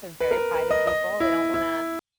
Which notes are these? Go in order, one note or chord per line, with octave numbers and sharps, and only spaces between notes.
B4
A#4
B4
B4
D#5
D#5
E4
E4